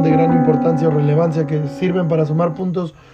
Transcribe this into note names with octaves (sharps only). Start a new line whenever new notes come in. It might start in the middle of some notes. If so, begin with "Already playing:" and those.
Already playing: C4 C#4
C4
B3